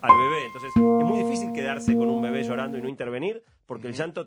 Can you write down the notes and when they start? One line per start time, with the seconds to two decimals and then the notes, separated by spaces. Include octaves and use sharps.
0.09 C6
0.76 A#3
1.88 A#3